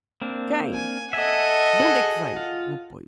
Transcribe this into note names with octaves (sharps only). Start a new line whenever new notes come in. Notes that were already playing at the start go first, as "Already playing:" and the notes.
A#3 C4 D4
G#5
A4 D#5 E5 F#5 G#5
F#4 G#4
F4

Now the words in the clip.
Quem? De onde é que veio o apoio?